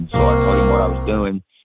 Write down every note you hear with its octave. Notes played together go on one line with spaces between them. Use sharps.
C2 A#3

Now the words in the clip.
And so I told him what I was doing,